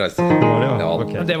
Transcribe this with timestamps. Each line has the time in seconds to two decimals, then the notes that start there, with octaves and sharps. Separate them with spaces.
0.18 F3
0.30 D#3
0.42 G#3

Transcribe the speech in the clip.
reise. Det var det, ja? Ja, da. Ok. Men det